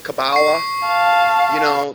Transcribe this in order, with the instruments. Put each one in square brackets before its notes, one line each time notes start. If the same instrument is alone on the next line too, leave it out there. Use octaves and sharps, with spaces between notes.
[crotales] C#6 C7
[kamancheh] F5 A5